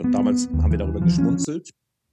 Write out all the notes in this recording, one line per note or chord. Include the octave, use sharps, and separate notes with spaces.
B3
B3
D#2
E3
F3
C#4